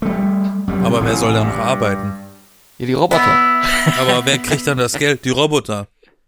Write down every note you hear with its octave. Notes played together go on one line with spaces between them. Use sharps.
G3 A3
F#2 G3
C3
A1 A2 C3
G2
B3 E4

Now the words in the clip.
Aber wer soll da noch arbeiten? Ja, die Roboter. Aber wer kriegt dann das Geld? Die Roboter.